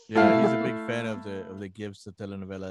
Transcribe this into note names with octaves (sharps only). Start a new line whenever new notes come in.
A3 E4 F5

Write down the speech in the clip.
yeah, he's a big fan of the of the gifts of telenovela.